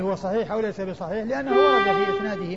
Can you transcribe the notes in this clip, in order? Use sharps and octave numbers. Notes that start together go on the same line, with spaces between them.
G4